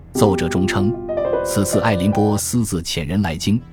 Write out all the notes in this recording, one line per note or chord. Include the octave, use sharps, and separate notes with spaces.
B2 G3 G4
F4
F4
F4
D#5
D5
C5
B4
D5
G5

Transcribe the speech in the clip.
奏折中称，此次艾林波私自遣人来京，